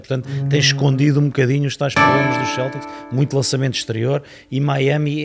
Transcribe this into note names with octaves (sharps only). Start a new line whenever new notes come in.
C#3
D4 E4 A4 D5